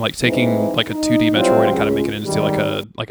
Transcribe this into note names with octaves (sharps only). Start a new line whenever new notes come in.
G#2 E3 C4 D#4
D#4
E3 F#3 G3 C4 F4
C#2
G#1 G2 D#3 G3 D#4